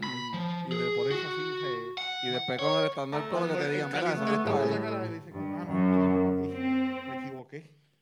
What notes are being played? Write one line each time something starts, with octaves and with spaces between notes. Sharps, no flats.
B5
F3
G#4
F#4
F#5
C#5
A3 A#5
B3
A3
A2 G3 G4 G#4
A4
G2
F#2
C4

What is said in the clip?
Mm. Y le pones así, se... Y después cuando le están dando el plato que Cuando te digan, mira, eso no le es está para en él. la cara y dice como, ah, no, esto no era para ti. Me equivoqué.